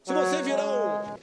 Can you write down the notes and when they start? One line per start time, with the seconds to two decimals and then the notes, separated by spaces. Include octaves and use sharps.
0.08 F#3
0.48 G#3